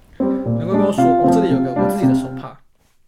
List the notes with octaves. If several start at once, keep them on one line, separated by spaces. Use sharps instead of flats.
G3 C4
A#2
G#3 D4
C3 F4 F5
F3 C4
C3
G3 D4
C3